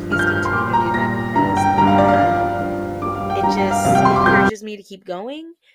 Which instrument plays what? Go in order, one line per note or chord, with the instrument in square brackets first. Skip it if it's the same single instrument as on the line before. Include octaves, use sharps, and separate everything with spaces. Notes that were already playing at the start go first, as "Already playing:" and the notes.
Already playing: [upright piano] G2 F3
G2 F6
F3 G6
F6
C6
A#2 G3 D6
A#5
A#2 G3 A#6
G2 D3 G3 A#5
G5
G2 D3 G3 A#5
F5
D5
F5
G2 F3
G2 F3
G2 G3 D6
F5
G5
G2 G3 A#5
G5
F5
F2 C3 G3 F5
G5
C6
D6
C3 G3 G6